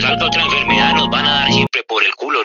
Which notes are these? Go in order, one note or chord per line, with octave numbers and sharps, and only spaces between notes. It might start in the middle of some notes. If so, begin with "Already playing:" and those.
Already playing: A#1 A#2 F3 G#3
F5
G#5
C#6
C6
A#1 A#2 F3 G#3 A#5
G#5
A#5
A#2 F3 G#3